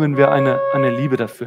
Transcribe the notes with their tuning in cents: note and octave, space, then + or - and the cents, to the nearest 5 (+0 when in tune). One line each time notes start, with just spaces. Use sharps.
C#5 -10